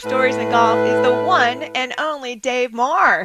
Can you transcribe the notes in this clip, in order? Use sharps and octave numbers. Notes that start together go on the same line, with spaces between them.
A2 B4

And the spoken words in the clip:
stories in golf is the one and only Dave Marr.